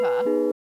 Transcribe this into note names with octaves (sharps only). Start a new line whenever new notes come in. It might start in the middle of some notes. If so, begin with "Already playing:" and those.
Already playing: B4
B3 D#4 G#4